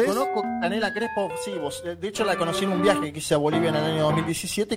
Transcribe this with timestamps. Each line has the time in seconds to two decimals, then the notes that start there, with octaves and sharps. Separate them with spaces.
0.04 G4
0.21 F#5
0.43 A#3
0.81 G#6
1.04 A5
1.30 B4
1.53 C5
2.15 F#3 G3 D5
2.72 D4
3.52 A2 C3 E4 F4
4.09 C#2 G#2 C6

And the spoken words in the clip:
La conozco, Canela Crespo, sí, vos, eh, de hecho la conocí en un viaje que hice a Bolivia en el año 2017.